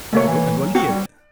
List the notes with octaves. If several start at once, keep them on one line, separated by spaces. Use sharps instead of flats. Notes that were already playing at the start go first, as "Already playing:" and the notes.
C3 A3 A#3 C#5
E3
F#3
C4 F#4
G3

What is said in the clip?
有很多猎人，